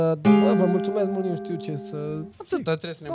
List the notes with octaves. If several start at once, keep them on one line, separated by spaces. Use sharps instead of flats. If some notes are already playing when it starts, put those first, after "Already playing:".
G#3 G4 F5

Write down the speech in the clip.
bă, vă mulțumesc mult, nu știu ce să... Atâta trebuie să ne Da.